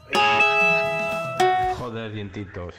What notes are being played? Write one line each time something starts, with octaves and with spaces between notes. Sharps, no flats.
E4 G#4 C#5
E5
F#4